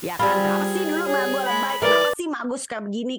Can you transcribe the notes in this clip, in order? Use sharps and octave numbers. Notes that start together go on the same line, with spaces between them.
G3 C4 F4 G#4 B5
G#4 C#5
G#3 B5
E3 A#4 B4 D5 D6